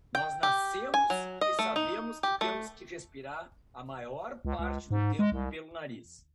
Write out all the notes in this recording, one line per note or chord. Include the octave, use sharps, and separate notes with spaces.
G5
G4
G#5
F#3
D#5
A3
D#4
G4
A3
C#2
C#2
G#2
G#3
C2